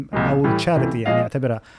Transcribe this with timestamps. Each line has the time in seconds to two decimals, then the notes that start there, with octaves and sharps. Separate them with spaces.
0.13 C2 A#2 F3 G#3
0.44 A2 E3 G3
0.75 C#2 C3 E3 A3
1.06 A#2 F3 G#3 D#5 F5